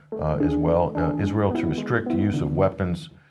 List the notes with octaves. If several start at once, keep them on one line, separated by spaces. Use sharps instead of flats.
A3
D4 G#4
A3
D4 G#4
G#3
B3 E4
G#3
B3 E4
D3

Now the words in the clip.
uh, as well. Uh, Israel to restrict use of weapons